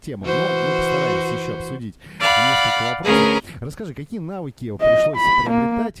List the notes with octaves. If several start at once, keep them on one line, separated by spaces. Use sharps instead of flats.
E3 F#4 C5
D5 F5 F#5 B5
D2 C#4 G#4 A#4 B4
D#5
B5
A#3